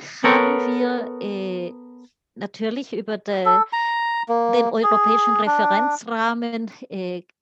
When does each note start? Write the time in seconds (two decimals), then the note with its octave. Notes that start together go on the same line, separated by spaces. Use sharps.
0.24 B3 A4 A#4 C#5
3.45 A4
3.73 A#5
4.29 A#3
4.83 G#4
5.46 D4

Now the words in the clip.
haben wir äh, natürlich über die den europäischen Referenzrahmen äh,